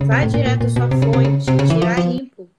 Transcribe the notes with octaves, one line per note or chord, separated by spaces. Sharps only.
C#3
C3
A2
A#2
A#2
A#2
B2
C3
C#3
C3
C#3
C3
C#3
E3
F3
F3